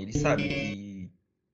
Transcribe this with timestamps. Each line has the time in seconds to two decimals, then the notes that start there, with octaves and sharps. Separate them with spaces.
0.15 D3
0.38 C#3
0.50 C#3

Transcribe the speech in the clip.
Ele sabe que